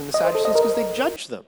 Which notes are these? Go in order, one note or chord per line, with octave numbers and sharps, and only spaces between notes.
D#5
C5
A4
D#5
A#4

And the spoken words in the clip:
and the Sadducees because they judged them.